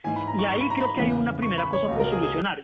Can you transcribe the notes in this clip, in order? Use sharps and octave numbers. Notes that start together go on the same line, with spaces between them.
G#2 E3 G#5
B5
A#5
C#6
C#6
B5
A#5
B5
E2 C#3 E3
C#6
B5
C#5
C#2 B2
A#4
G#4
G#4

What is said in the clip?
Y ahí creo que hay una primera cosa por solucionar.